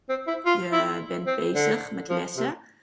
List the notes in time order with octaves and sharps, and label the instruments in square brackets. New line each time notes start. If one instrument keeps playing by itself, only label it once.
[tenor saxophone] C4
E4
F4
E4
C4
D3
F3
C3